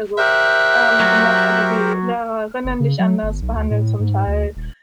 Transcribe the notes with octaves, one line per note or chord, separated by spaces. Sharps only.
G4 A#4 C5 E5 F#6
F#3 F#4
F#1
C#3
F#3
G1
B1
D2
A2
G#2
D2
D#1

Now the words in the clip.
Also ähm, du merkst einfach, wie Lehrerinnen dich anders behandeln zum Teil.